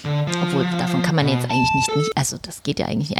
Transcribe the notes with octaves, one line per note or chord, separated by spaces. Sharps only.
D3
F3
B2
A5
A4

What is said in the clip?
Obwohl, davon kann man jetzt eigentlich nicht, nicht also das geht ja eigentlich nicht.